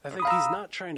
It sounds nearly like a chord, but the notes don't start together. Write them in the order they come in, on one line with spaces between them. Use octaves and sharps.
D#6 B5 F5 A#5 E6